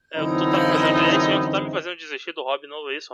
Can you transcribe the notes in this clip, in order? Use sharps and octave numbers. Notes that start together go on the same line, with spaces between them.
F#2 D3 E3 C4 D#4 E4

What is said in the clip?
É, tu tá é. me fazendo, é isso mesmo, tu tá me fazendo desistir do hobby novo, é isso,